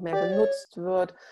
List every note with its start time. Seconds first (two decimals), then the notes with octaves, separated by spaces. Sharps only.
0.13 G4 D5
0.32 C#5